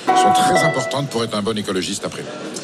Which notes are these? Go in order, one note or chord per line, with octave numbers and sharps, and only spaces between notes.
E4 F#4 F#5
E5